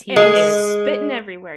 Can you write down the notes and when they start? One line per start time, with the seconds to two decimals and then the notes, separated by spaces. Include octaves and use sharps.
0.16 G#3